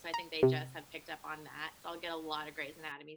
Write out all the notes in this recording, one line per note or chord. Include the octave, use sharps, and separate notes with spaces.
A#5
C3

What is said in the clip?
so I think they just have picked up on that. So I'll get a lot of Grey's Anatomy